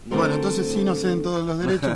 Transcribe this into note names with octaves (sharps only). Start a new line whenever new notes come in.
D3 A3 C4 F#4 A#4 C5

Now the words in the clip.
no. bueno, entonces sí nos ceden todos los derechos.